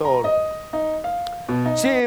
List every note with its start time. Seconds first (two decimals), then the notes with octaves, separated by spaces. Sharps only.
0.05 A#5
0.24 D#5
0.73 D#4
1.04 F5
1.49 B2
1.66 D#4